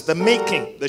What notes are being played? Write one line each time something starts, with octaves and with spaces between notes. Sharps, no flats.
G3 F#4 A4 A#4 A#5